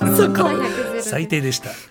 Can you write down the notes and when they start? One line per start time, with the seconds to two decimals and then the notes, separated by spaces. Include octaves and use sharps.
0.01 A2 G3 G#3 C#4 E6
0.45 F4 C5 D6
0.74 A#4 C5 D5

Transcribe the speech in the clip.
そこは100ゼロ 最低でした。